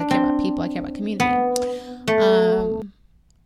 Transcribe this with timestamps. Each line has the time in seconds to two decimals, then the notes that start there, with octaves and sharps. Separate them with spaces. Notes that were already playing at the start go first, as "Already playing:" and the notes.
Already playing: D4
0.11 C4
1.20 B3
2.07 A3